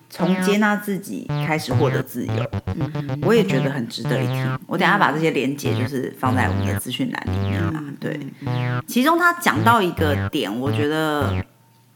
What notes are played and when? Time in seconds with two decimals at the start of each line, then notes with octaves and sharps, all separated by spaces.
0.20 F#3
1.29 D3
1.72 B2
1.84 C3
2.29 A2
2.39 B2
2.53 G2
2.67 F#2
2.81 C3
2.95 D3
3.09 C3
3.22 C3
3.37 E3
3.50 D3
4.05 D3
4.14 C3
4.22 B2
4.30 C3
5.65 B2
5.70 A2
6.26 A2
6.34 G2
6.44 F#2
6.53 G2
7.27 F#2
7.36 G2
8.47 B2
9.56 A2
9.98 F#2
10.11 G2
10.66 A2
11.21 G2
11.31 F#2